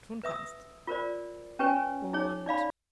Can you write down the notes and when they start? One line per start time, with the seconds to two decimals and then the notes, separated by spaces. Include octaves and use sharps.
0.24 B4 E5 D#6 E6
0.87 F4 A#4 C5 D5
1.59 C#4 G4 B4 C#5 G#5
2.13 D#4 G#4 C#5
2.46 D#4 D5 F5 B5